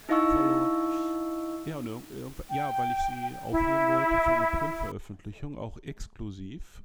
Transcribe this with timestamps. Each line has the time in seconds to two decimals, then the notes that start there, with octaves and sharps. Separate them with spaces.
0.09 D#4 E4 D#5 F5 C#6 E6
2.49 G5
3.51 E4